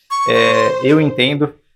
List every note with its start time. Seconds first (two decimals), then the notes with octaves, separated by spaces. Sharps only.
0.10 C#6
0.34 C5 C#6
0.53 C6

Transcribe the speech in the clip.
É, eu entendo